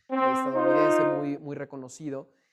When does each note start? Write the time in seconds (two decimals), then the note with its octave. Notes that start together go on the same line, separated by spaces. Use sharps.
0.11 C4
0.54 D#4 F4 C5